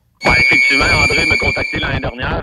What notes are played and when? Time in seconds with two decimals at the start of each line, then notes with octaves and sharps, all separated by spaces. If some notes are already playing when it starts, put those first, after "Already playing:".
0.22 C#7 D7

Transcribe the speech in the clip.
Ouais, effectivement, André m'a contacté l'année dernière.